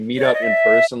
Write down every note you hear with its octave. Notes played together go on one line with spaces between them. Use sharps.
C#5
D5
D#5
E5